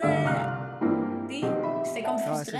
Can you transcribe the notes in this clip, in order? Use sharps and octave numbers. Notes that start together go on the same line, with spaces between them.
D2 G2 A3 D5 F5 E6
C2 F5 A#5 F6 F#6
G2 E3 A#3 C4 E4
B1 C4 G4
E5 B5
E5 F#5 A5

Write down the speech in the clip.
Ah! Tu sais, c'était comme Ouais, c'est frustrant.